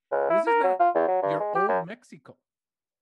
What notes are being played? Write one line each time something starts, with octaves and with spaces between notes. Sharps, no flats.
C#2
E4
A#4
F#3
F4
E2
F#3
G2
G#3
G4
F#2